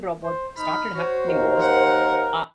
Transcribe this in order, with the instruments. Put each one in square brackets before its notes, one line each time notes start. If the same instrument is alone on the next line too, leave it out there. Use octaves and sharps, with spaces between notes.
[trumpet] C5
[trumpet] D#4 [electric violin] B5 F6
[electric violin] F#4 [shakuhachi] C5 [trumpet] C#5
[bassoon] D#2 [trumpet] A#4
[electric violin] F#5